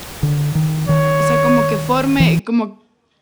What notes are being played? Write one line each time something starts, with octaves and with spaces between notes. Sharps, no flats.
D3
D#3
D#3 C#5
E3